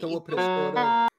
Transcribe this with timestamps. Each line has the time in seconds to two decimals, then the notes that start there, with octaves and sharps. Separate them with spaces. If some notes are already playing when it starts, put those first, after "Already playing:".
0.37 F#3
0.76 B3
0.83 A#3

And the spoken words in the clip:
tão então, opressora,